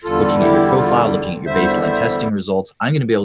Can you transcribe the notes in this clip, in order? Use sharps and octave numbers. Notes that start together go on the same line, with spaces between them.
E2 D3 G3 F4 A4
E4 G4
F4
E2 D3 G3 C5 E5
C5 E5